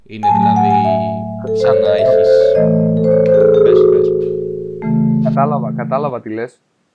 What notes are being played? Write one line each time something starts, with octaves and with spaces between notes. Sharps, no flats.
G#5
A2 F#3 A3 A5
G#5
F#5
G#5
E5
A4
C5
C#5
D#5
E5
C5
A4
C5
C#5
A2 E3 A3 D#5
A4
C5
C#5
C5
G#4
A4
G#4
F#4
G#4
C#3 E3 A3